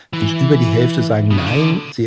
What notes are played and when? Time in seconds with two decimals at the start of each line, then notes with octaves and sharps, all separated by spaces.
0.13 E3
1.31 B2
1.38 C#3
1.46 D3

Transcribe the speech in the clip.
uns über die Hälfte sagen, nein, sie